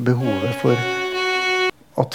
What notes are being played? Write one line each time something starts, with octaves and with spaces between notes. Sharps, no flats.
C#4
F#4
F#4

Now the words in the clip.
behovet for at